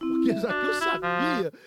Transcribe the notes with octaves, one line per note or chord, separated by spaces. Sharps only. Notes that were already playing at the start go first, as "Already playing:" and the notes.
C4 E4
E5
D4 F#4
E4
F3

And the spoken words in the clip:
porque Zaqueu sabia